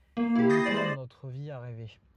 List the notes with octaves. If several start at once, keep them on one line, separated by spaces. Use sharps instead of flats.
A#3
E4 G4
D#6 G6 A6 A#6 C7
G#3 C5 D5 A6
F#7